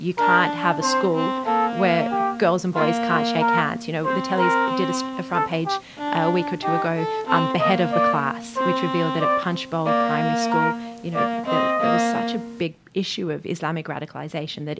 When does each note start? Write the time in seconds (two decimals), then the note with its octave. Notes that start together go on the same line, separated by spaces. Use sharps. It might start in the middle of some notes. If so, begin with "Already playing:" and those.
0.18 D4 A#4
0.82 C4 C5
1.15 C4
1.46 A#3 A4
2.11 G4
2.75 A#3 F4
3.09 F4
3.41 A#4
4.05 C4 C5
4.37 A#4
5.34 A4
5.66 G4
5.98 D4
6.62 D#4 G4
6.96 A4
7.27 C4 A4
7.59 A#3 D#5
7.92 D5
8.56 C4 C5
9.21 D5
9.86 A#3 D5
10.51 A#4
11.15 A#3 D5
11.47 C4 D#5
11.80 A#3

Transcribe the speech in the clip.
you can't have a school where girls and boys can't shake hands. You know, the tellies did a, a front page a week or two ago, um, behead of the class, which revealed that at Punchbowl Primary School, you know, there, there was such a big issue of Islamic radicalization that